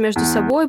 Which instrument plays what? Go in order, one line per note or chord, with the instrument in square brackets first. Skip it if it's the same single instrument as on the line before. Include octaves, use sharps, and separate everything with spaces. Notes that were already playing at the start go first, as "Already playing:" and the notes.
[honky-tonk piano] E2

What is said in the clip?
между собой